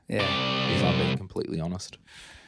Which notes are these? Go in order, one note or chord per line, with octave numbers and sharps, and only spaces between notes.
C2 D5